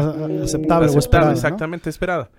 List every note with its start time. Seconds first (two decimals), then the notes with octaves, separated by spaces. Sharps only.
0.13 D#3
0.30 F#3
0.47 D#3
0.64 D#3
0.80 B3
0.98 B3
1.15 E3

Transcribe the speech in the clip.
mínima a- aceptable o esperada. ¿no? exactamente esperada.